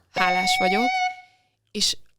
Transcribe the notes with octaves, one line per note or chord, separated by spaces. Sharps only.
F#5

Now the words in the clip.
hálás vagyok, és